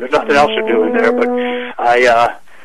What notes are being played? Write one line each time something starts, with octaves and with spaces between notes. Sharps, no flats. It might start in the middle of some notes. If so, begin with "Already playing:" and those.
A3
B3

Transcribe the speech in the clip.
There's nothing else to do in there, but I uh,